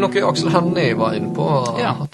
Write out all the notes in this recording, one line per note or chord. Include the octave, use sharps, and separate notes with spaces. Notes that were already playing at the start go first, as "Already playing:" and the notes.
Already playing: B2
D3
E3
F3
G3
A3
B3